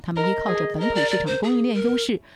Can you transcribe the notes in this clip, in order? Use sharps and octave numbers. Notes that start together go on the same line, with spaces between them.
A#4 D#5
G#4
A#4 D#5
D5
D5
C5
G#4
A#4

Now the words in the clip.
他们依靠着本土市场的供应链优势